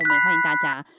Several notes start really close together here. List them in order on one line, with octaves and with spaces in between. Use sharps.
B6 F#6 B5 C7